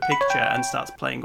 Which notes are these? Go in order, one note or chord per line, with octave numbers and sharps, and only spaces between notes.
F#5
B5
C#5
G5